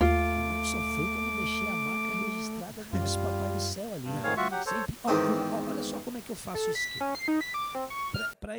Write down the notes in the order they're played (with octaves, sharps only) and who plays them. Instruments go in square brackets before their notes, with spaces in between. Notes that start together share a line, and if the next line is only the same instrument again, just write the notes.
[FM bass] D#2 [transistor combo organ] A3 [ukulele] F4 [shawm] D6
[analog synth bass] F#2 [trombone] G3 [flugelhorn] F4
[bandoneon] G2
F2 G#2 D#3 G#4 C#5 F5
D2 F4 F#4 E5 C#6
F#3 G4 F#5
A4 C5 C#5
[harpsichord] E2 G#2 D#3 C4 D#6
[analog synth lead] A4
B6
C#4
C7
D#4
B6
D6
C4
C#6
F6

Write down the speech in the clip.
E não só fui, como deixei a marca registrada do nosso Papai do Céu ali. É. Sempre. Ó, uma- ó, olha só como é que eu faço o esquema. Para